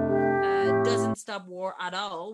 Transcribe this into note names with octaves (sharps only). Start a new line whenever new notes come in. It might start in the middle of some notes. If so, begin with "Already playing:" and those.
Already playing: F2 C3 A3 D4
G4
A2 A3 C4